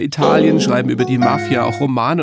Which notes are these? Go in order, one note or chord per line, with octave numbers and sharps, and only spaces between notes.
G3 A3 B3 C4 F#4 G#4
F#4
G#2 F4 F5 F#5 A#6 C#7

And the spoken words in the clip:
Italien, schreiben über die Mafia, auch Romane.